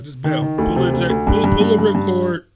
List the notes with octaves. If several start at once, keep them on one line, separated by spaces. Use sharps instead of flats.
D#3
D#3
D2
C3
D2
D2
G2
G2
G2
G2
G2